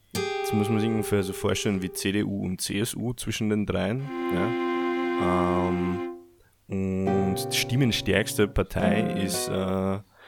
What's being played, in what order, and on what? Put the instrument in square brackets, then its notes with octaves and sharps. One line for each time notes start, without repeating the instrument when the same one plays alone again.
[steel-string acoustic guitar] G4 G#4
[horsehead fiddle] C4 F4
[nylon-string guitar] A#2 C#3 B3 G4
F3 G#3 B3
F#4 B4 D#5